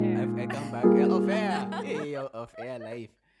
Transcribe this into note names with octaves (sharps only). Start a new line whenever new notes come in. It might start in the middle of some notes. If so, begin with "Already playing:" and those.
Already playing: A#2 G#3 D#4
G3 A#3 F4 G#4